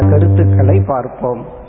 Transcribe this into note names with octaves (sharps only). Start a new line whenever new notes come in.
G2